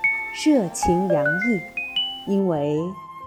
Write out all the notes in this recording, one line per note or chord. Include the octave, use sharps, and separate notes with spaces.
C#7
G#5
D5
F#6
C7
D#7
F#7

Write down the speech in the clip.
热情洋溢，因为。